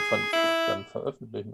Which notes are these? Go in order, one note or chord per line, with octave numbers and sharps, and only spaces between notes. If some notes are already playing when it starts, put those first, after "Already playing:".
Already playing: G#4
E4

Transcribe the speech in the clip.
von, dann veröffentlichen,